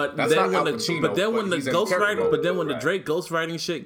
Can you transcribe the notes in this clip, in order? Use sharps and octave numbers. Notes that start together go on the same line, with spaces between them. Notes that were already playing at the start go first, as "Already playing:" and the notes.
A#4
G#4
F#4
G#4
F#4
G#4
A#4
G#4
G#4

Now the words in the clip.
But That's then not when Al the Pacino. but then when the he's in character ghostwriting but then when the Drake ghostwriting shit